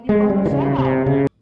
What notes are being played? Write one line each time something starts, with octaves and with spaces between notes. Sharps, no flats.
G#3
G3
E3
C#3
C3
C#3